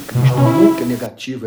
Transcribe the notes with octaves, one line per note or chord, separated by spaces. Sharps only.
B2
C#3
B2
C#4
E4